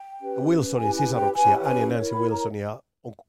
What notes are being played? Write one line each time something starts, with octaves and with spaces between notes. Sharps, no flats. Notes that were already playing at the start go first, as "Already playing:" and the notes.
Already playing: G5
C#4 G4 B4
C#4 E4 G4 B4 G#5
G#5
G5
C#4 E4 G4 B4 G#5
G#5
E4 A#4 C#5
B5
A#5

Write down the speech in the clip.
Wilsonin sisaruksia, Annie ja Nancy Wilsonia, on,